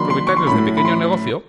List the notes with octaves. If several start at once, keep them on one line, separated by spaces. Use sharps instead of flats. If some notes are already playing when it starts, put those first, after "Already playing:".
Already playing: D#3 F#3 A#3 D4 B5 C6
C6
C#6
C6
A2 F#3 A3 C#4 E4 B5
B5
C6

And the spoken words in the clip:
propietarios de pequeño negocio